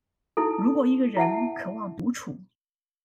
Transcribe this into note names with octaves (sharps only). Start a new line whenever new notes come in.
D#4 E4 A4
E4 E5 F#5 A5